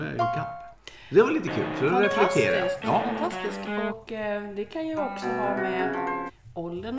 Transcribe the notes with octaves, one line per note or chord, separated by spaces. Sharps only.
F5 C6 C#6
D#3 F#3
C#5
A#2 A3
F#3
G2
G#3
G3
B2
C3
F#4
C#3
F3
C5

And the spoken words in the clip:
är jag ju i kapp. Det var lite kul, så då reflekterar jag. Ja. Fantastiskt. Och eh, det kan ju också ha med åldern